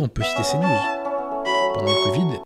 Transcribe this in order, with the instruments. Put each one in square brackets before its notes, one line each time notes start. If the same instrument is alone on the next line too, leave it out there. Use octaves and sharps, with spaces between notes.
[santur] B3 [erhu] E5
[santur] C#4
B3
[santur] C#4 [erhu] A5
[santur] E4
C#4
B3
A3
[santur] F#3 [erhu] B5
[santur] A3
F#3
A3
F#3
[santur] A3 [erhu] C#6
[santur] F#3